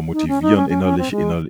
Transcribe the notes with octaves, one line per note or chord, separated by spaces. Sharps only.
D#4
C#4
D#4
C#4
C#4
C#4
C4
G#3